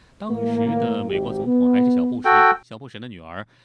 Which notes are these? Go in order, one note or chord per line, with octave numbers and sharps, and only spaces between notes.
A2 E3 A#3
G#1 G#2 G4
B3
F#4 A4 G5